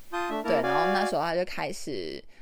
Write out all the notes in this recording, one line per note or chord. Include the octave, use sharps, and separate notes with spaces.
F4 A5 D#6 G6
A3 D4 E5
A#3 E4 A#4 A5 A#5
F#4 D5 F5 G#5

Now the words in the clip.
对，然后那时候他就开始